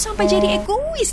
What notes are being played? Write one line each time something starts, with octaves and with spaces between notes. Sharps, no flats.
G#3